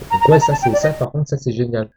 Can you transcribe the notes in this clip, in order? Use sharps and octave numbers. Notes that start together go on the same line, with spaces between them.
A#5
A#5
A5
A#5
A5
G5
D5
D#5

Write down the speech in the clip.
Donc, ouais, ça, c'est, ça, par contre, ça, c'est génial.